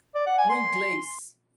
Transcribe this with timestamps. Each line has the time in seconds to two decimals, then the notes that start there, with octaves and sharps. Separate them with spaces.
0.15 D5
0.27 F#5
0.38 G#5
0.50 C6